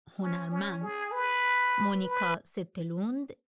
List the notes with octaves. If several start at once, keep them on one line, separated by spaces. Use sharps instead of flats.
C#4
C#4
G#4
B4
B4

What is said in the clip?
هنرمند مونیکا ستلوند.